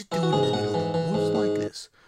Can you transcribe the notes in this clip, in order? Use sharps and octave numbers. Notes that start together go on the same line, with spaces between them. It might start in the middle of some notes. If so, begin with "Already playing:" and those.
E3 E4
F#4
G#2 G#4
A#4
G#2 F#5
E3
E3
G#2
G#2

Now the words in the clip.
it doing in the middle of the woods like this?